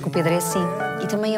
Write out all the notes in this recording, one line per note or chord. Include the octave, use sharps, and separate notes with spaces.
A4
D5
F#5